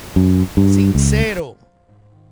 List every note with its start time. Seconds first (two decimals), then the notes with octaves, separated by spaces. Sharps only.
0.16 F#2
0.57 G2
0.95 C#2